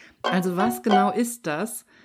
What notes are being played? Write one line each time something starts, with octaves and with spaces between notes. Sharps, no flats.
B3 C5 C#5
F#4
B3 G4 F#5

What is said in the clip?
Also was genau ist das,